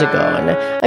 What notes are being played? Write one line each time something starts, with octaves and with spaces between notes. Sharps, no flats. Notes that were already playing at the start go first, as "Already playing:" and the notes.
Already playing: A2 D3 G#3 D4
C#4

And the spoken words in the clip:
ago. And I